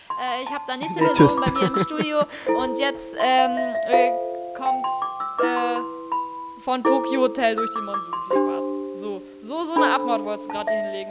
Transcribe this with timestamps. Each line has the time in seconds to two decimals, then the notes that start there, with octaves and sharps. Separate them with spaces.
0.10 C6
0.28 C6
0.47 A5
0.83 A5
1.01 E4 B4 B5
1.19 B5
1.38 D6
1.56 E6
1.74 E6
2.47 E4 A4 C5
3.20 C6
3.38 F5
3.57 E5
3.75 E5
3.93 F4 A4 C5 F5
4.66 G5
4.84 C6
5.02 D6
5.20 E6
5.38 E4 B4 D6
5.57 C6
5.76 C6
6.12 B5
6.85 E4 A4 C5 D6
7.58 E6
7.76 D6
7.94 D6
8.13 C6
8.31 D4 G4 C5 C6
9.76 D4 A4 C5 B5
10.50 A5
10.67 E5